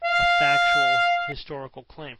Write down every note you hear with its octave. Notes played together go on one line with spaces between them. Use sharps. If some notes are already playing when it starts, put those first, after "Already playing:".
F5